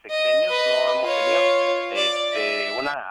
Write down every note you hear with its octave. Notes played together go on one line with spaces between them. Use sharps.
D#5
B4 D#5
F4 C#5
D5
E5